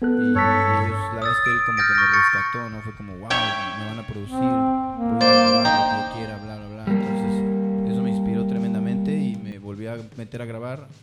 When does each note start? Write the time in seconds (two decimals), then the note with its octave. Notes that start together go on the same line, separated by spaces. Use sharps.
0.02 B3 A4 F#6
0.35 G2 A4 C#5 B6
1.22 D#6 E6 A6
1.46 D7
1.77 F6 G6 A6 A#6 D7
1.95 C#6 A#6
2.14 C#6 A6 C#7
3.30 C#5 E5 G5
4.28 C4
4.93 A#3
5.21 C5 D5
5.65 D#4 G5
6.87 G3 A#3